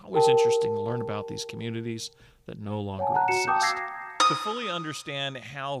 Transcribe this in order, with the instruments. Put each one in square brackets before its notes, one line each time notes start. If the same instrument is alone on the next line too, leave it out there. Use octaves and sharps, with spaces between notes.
[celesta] G4 A#4 G5 A5
C#5 F#5 G#5 A5
F#5 A5 A#5 F#6
F#4 A#5 C#7 E7
G5 A5 D6 D#6 G6
F5 D#6 E6 G#6 A#6 C7
[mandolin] D#6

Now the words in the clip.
always interesting to learn about these communities that no longer exist. To fully understand how